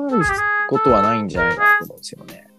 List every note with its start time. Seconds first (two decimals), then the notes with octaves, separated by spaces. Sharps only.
0.12 A4
0.21 G#4
0.29 G4
0.38 G#4
0.75 A4
1.38 A#4
1.59 G#4